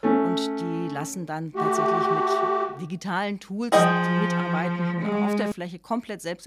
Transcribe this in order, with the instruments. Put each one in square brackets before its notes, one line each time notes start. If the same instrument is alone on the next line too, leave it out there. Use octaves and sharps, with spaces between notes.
[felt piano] A3 C#4
[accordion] A3 F#4 G4
[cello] F3 [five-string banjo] G#4 D#5 G5
[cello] G#3